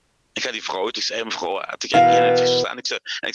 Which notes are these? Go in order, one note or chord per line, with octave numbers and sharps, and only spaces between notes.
B2 E3 A#4 F5